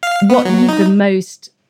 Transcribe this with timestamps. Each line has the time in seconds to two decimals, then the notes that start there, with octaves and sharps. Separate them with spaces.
0.03 F5
0.29 B3
0.45 F#3
0.69 D#4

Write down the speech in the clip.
what you've been most